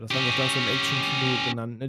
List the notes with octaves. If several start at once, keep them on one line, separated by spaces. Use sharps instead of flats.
C#4 G4